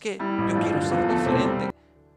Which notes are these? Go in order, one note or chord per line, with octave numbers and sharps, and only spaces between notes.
G3 E4
A1
G2 F3 F4
D3
E2 F3 F4
E2 A3 A4
C3 C4 C5
G3